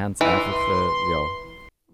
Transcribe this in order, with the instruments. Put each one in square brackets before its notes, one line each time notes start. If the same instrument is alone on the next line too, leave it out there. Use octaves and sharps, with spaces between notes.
[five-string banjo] E3 [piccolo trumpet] C6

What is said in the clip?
haben es einfach, äh, ja,